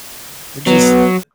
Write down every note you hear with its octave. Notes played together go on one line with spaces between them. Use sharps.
F#3 B3